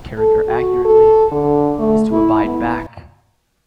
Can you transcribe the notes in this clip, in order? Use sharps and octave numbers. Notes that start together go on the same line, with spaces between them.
A4
F#4
A4
D3
A3
E4
B3